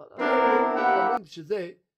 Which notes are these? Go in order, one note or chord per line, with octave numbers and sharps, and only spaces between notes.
B3 C4 D4 E4 A#4
A#3 E4 G4 F#5